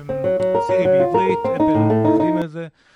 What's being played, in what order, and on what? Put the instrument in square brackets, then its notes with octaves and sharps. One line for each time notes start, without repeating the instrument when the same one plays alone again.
[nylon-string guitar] C4
F#3
F#3
A#4
F#3
F#3
F4
A#4
A#4
C4
D#4
A2
A3
D#4
D#4